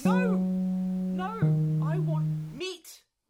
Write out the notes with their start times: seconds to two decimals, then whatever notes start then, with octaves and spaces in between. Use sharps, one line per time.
0.05 F#3
1.42 D#3